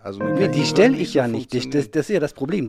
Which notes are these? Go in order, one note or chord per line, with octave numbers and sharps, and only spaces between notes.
D#3 G3 A#3 D#4 C5
A#4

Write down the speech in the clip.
Also eine nee, KI die stelle ich ja nicht. Das, das, ist ja das Problem.